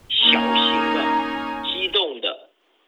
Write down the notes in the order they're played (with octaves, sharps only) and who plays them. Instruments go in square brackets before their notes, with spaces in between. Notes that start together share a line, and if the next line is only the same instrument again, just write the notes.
[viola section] A#3 C#4 D#4 G#5 A#5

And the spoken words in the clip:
小型的、机动的、